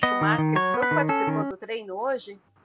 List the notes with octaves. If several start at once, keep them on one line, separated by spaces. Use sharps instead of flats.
B3 D#5
D#3
D#3
F#3 C#5
B3
B4
D#3
C#4 A4
D#3